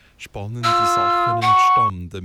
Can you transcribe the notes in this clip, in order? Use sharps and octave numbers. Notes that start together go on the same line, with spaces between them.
F4 E6
F#5 C#6